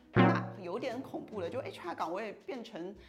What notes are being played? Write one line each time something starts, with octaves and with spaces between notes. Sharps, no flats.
A#2 F#3 C4